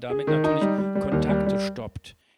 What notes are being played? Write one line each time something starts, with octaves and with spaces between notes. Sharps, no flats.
G#4
D#3
D#4
G3
G3
G3
D#2
G3
G3